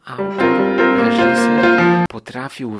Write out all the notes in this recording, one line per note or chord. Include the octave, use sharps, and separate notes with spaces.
G3
C4 F4 A#4
G3
C4 F4 A#4
A#3
F4 C5
A#3
C5
F4
F3